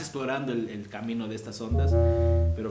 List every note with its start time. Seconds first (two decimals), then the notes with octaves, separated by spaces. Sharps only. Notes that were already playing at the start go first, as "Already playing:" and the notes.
1.71 E2 C#3
1.90 A#2
2.17 E2